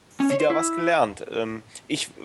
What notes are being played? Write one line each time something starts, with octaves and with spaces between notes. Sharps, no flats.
C#4
C#5
C5
E4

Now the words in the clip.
Wieder was gelernt. Ähm, ich